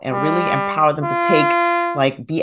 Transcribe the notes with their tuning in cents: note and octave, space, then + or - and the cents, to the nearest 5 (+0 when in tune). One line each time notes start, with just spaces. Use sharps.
G3 +25
F4 -25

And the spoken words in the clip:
and really empower them to take like be